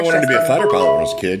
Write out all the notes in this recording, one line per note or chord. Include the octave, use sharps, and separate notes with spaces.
E5 F#6
F#6
E5 E6
G#4 B5
C#6
E5 B5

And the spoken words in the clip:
I wanted to be a fighter pilot when I was a kid.